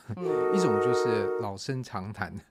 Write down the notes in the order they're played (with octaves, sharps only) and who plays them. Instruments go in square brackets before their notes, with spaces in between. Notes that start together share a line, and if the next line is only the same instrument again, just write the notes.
[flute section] D#4 F#4 A4 A#4